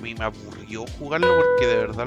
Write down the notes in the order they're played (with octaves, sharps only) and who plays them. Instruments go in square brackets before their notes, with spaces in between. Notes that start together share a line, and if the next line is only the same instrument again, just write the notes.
[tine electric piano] B4